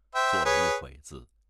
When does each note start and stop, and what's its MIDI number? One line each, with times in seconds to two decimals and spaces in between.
0.15 0.44 72
0.15 0.44 76
0.15 0.44 79
0.45 0.75 68
0.45 0.75 71
0.45 0.75 73